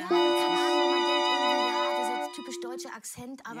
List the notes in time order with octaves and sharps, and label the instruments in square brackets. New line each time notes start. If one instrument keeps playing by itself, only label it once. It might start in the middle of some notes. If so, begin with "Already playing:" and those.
[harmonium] D4 F#5 [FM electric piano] F4 [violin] B5 D#6